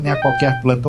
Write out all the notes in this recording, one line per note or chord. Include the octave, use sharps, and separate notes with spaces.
G4
D#5
G5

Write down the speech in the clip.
nem a qualquer planta